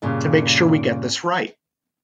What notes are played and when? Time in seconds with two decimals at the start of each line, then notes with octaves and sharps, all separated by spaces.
0.02 G2 A#2 C#3